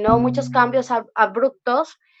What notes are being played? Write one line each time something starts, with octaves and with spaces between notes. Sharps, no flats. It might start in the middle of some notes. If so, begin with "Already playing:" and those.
C3 B3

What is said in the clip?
¿no? Muchos cambios abruptos